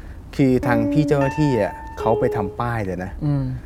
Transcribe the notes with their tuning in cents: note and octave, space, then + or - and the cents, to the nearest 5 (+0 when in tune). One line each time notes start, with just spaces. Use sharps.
D4 -40
A5 +25
G#4 +20